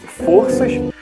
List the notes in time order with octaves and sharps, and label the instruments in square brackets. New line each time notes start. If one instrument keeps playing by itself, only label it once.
[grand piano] B1 B2 G3 C4
B3
D#2 D3 F3 B3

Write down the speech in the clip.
forças